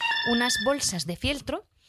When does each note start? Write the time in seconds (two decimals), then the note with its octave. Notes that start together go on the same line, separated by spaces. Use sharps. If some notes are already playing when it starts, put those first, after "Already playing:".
0.01 A#5
0.11 A6
0.22 A6